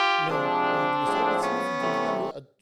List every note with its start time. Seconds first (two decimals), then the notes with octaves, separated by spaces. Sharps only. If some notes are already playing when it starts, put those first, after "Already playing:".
Already playing: F4 G4
0.29 C3 F3 G#3 C4 D4
1.05 A2 F3 G#3
1.42 B3 C#4
1.80 C3 E3 A3